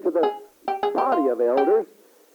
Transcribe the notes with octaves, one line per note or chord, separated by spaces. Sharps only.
G#4
G4
G#4
G4
F4
G4